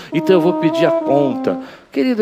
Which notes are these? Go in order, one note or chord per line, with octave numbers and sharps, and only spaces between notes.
D#4
E4
D#4
C4